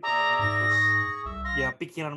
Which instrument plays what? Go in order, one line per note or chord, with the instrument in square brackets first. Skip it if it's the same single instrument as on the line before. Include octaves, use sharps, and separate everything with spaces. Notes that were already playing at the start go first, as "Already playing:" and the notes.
[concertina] G#4 D5 E5 [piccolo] A#5
[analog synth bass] G#2 [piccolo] A#6
[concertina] G#4 C#6
[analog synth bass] C2 [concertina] E5
[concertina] F5 C6 [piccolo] A#6